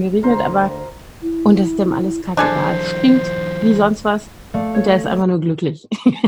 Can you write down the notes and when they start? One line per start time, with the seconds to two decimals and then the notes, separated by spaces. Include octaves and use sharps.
0.23 D2 A#4 C5
1.22 E4
2.37 E3 F#3 D4 G#4 A4 C5
4.54 A3 D5 F5
4.74 C#5